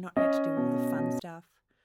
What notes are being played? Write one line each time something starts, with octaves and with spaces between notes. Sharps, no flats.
C#4 D#5
B2
B2